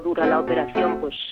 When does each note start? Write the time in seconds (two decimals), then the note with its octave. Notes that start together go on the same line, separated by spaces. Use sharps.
0.20 A3 C4 F#4
0.47 B2
0.75 A3 C4 F#4